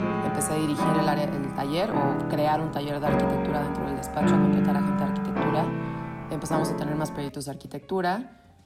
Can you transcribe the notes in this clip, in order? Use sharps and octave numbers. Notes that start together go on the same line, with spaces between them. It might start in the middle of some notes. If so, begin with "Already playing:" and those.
Already playing: A2 F3 G#3 C4
E3 G3 B3 D#4 G4
C3 E3 G#3 B3 D4
C#2 C#3 F#3 A#3
G2 D3 F3
C3 E3 A3 C4
C#3 F3 A3 C4 D#4